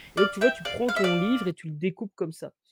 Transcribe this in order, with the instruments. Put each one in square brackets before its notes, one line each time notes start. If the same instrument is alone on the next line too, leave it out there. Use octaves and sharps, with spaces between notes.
[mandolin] D5 F5
E5 G5
D5 F5
F5
E5
D5 F5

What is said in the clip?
Et donc, tu vois, tu prends ton livre et tu le découpes comme ça.